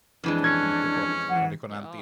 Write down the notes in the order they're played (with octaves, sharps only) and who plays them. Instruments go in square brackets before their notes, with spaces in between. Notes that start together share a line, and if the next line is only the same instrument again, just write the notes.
[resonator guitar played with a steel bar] F2 E3 G#3 [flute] D4
[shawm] C#4 [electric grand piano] G#6
[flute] F#5